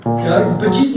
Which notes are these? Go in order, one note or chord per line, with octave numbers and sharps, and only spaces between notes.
A#2
F#3
F#3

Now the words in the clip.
Il y a une petite